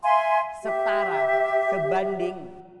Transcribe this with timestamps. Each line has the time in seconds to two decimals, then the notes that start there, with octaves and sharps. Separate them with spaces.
0.03 E5 F5 G#5 C6
0.64 G4 E5